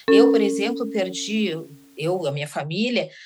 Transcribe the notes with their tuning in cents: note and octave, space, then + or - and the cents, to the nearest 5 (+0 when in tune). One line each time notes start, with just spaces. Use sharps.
C#4 +0 A4 +45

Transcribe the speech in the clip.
Eu, por exemplo, perdi eu, a minha família,